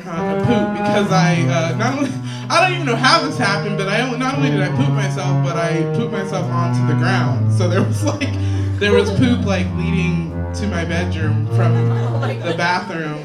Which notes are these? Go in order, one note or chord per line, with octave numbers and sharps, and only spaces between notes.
G3
G#3
G#3
E3
C3
B2
B2
C#3
D#3
D3
C#3
C#3
D#3
D#3
B2
A2
G#2
G2
F#2
E2
F2
F#2
A2
A#2